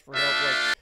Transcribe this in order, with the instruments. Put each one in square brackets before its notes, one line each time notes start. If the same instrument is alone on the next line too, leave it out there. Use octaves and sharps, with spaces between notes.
[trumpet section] A3 D4 F4 E5